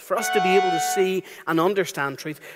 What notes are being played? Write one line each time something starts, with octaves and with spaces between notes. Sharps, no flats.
A3 F#5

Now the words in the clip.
For us to be able to see and understand truth,